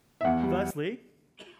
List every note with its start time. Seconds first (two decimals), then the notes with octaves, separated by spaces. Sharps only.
0.21 E5
0.25 E2 F#5
0.43 G3